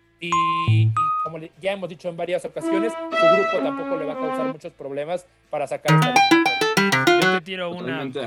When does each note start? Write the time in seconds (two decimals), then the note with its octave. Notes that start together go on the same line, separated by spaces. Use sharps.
0.32 C6
0.68 A2
0.97 D#6
2.62 E4
3.13 E5
3.62 C#4
4.17 C4
5.88 D#3
6.02 B3
6.16 G5
6.31 E4
6.46 G5
6.61 A4
6.77 G3
6.92 C3
7.07 F4
7.22 F#3